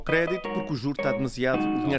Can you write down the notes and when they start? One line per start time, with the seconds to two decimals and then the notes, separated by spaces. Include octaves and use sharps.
0.09 B4 D#5
0.27 B4 D#5
0.44 G#2 F#3 A#4 C#5
0.99 G#2 E3 G#3 A#4 C#5
1.53 F#2 D#3 G#3 D#4 F#4